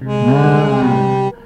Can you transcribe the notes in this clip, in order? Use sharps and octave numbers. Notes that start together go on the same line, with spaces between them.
C3 G#3
D#3 G3 B3
C3 G3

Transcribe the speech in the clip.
啊，